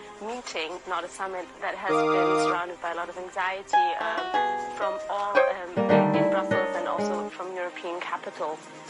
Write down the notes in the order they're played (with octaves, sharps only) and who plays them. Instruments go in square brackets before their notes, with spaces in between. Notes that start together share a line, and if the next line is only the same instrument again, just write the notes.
[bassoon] D#3 [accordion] F5 D6 D#6
[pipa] G#5
A3
F#4
B2 G#4
D#5
C5 C#5 D#5 G5
[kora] G3 A#3
D3 D#3 G3 A3
E4
D4 A#4 C#5 D#5
G#3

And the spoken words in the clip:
meeting, not a summit, that has been surrounded by a lot of anxiety um, from all um, in, in Brussels and also from European capitals.